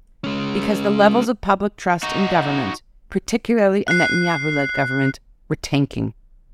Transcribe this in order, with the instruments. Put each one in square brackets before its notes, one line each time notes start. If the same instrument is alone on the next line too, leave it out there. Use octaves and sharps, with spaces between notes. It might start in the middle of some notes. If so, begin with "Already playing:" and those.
[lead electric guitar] G#3 C#4
[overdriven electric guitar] D#4 F#4
[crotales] F#6 C7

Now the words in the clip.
Because the levels of public trust in government, particularly a Netanyahu led government, were tanking.